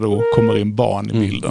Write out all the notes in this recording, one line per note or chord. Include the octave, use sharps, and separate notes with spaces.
G#4
A#4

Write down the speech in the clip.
då kommer in barn i bilden.